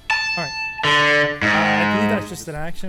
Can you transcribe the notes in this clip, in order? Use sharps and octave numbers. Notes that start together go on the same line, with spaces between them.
A5
D3
G#2